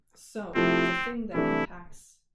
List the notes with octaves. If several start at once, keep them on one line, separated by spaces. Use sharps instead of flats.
C3 F3 A3 C4 E4
C3 E3 A3 D4 E4